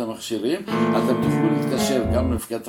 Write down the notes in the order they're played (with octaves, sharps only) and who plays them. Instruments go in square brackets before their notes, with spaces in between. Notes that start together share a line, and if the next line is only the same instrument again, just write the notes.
[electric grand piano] A#2 E3 A3
[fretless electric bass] D3
[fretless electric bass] G#3 [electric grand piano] C#5 E5 F5
[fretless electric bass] A1 E2